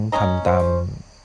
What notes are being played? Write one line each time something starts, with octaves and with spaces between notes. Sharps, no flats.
C#4 D#5 A#5
C5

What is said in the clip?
ทำตาม